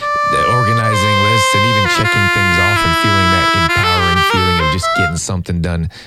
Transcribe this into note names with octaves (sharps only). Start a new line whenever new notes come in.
D5
D5
C5
F4
E4
F4
E4
F4
A4
G4
G4
A#4
A4
C5
E5
F5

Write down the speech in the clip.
that organizing lists and even checking things off and feeling that empowering feeling of just getting something done